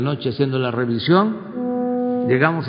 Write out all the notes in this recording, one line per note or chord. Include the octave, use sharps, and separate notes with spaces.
B3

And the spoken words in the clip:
noche haciendo la revisión, llegamos